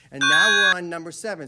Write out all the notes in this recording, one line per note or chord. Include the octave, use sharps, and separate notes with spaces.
C#6 F#6 G6
G#6